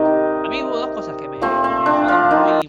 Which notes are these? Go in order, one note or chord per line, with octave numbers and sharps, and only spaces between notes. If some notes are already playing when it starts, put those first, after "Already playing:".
Already playing: C3 D#3 G3 D#4
A#2 F3 A3 C4
C4
D4
F3 F4
D#3 D#4